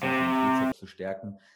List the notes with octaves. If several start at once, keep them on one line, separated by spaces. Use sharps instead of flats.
C3